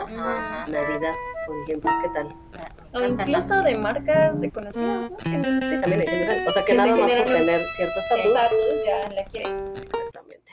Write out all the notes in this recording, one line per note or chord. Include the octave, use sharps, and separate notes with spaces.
F#4 A#4 C5 E6
D#4
E4 A4 D5 E5
B4
E5
B4
E4 F#5 A#5 E6
B1 G3 C#4 B4
D3 D#3 F3 G#3 A#3 D4
A#3
E3
C4
C4
E3
E4
F#4
D5
B3
F4
E5
A4
G3
A#4